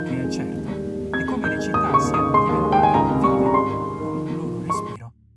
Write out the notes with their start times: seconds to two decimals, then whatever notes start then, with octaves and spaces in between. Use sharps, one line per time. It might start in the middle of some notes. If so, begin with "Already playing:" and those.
Already playing: D#3 F3 G6
0.09 F2
0.24 G#3
0.39 G#3
0.54 D#2
0.69 G3
0.83 D#2
0.99 D#2
1.13 F2 G#6
1.28 G#3
1.44 D#3 G6
1.59 G#3
1.74 D#2 D#6
1.89 C#3 C#6
2.04 D#2
2.14 D#6
2.19 C#3
2.34 G#3 C6
2.49 D#2
2.65 G#3
2.72 G5
2.79 D#3 G#5
2.94 C#2 A#5
3.09 C3
3.24 G3 C#6
3.39 G3
3.46 A#5
3.54 G#2 C6
3.69 D#3
3.84 G#2
3.99 D#3
4.14 F3
4.29 F3
4.44 F3
4.59 F3
4.70 C#6
4.74 G#3 C6